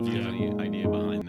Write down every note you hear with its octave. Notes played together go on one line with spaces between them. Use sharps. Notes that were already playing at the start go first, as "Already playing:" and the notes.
Already playing: A#2
G#2
G#2